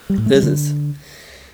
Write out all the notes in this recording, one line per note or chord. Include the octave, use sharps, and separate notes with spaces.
G3
A2
A3
G3
D3